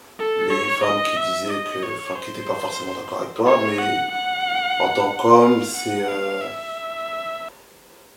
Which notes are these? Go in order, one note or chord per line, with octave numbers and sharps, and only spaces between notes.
A4
C#5
D#5
E5
D#5
C#5
C5
C#5
F#5
F#5
F5
F#5
F5
E5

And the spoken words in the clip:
les femmes qui disaient que, enfin, qui n'étaient pas forcément d'accord avec toi, mais en tant qu'homme, c'est. euh,